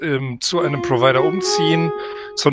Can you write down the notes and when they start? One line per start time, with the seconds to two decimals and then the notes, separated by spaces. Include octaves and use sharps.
0.58 F4
1.16 F#4
1.45 G#4